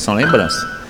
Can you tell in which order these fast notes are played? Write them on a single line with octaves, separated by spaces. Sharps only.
F#6 G6 E6